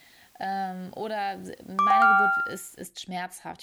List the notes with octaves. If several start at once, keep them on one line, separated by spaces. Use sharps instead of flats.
D6
G5
F6